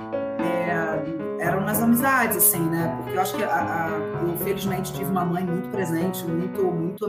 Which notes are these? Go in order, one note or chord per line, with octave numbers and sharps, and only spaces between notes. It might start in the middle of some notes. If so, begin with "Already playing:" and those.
Already playing: A2
C#4
A2
G#3
C#4
G#3
G#1
G#2
D4
G#3
C#2
B2
G#4
D4
G#2
G#3
D2
F#3
D2
C#3
F#4
B3
B2
F#3
B3
G#3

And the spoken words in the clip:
é, eram nas amizades, assim, né? Porque eu acho que a, a, eu, felizmente, tive uma mãe muito presente, muito, muito